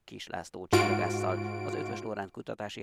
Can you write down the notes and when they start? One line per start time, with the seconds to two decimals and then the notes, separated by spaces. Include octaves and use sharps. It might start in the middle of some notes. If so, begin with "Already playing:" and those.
0.73 G#2 F4 F#4 D7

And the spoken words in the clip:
Kis László csillagásszal, az Ötvös Lóránt Kutatási